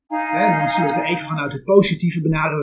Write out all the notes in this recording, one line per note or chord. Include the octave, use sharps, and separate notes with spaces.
D#4 F5 G#5 A#5